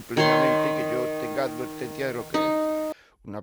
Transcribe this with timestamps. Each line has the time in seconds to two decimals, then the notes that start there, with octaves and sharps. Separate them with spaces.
0.17 D#3 C#5 C6
2.34 D#4